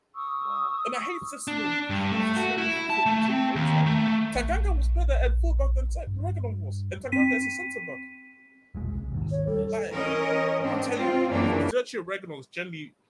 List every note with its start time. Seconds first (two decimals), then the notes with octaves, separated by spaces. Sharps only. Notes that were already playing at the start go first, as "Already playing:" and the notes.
0.14 C#6 D#6 E6
1.48 D4
1.90 G2
2.12 A3
2.36 F#4
2.58 E4
2.90 A5
3.06 A3
3.29 C4
3.56 D#2
3.86 A3
4.35 A#1
6.07 G2
7.12 C4 B6 D#7
8.75 E1 A#1 G#3
8.93 C2
9.12 D#2 G#2 D#3
9.31 C#5
9.47 G3 A4
9.90 E3 C#4 A#4 D#5
10.60 G#2 C4 D4
10.95 C4 F4
11.30 F#2 C#3 E3 A#3 D4